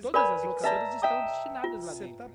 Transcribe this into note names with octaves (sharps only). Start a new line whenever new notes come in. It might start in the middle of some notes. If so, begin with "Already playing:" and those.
A#4 B4 D5 G#5 B5
B4 D5 E5 A5 A#5
E5 G5 D#6
F4